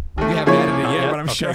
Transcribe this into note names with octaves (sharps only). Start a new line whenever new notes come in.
D#2 A3
F3 A#3 E4 G#4 C#5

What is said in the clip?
We haven't added it Not yet, but I'm Okay, sure.